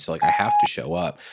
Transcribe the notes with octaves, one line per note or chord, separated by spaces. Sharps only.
G#5